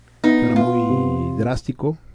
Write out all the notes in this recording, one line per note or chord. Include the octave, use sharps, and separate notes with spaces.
B3 D#4
B3 F4
C3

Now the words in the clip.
suena muy drástico,